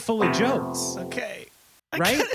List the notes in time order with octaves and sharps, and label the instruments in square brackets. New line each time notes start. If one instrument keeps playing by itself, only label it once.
[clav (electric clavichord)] F2 C3 A3 B3 C5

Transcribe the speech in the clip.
full of jokes. Okay right?